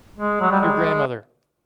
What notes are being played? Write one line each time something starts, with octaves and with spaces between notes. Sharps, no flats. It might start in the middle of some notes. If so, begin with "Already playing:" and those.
G#3
F#3
G3
G#3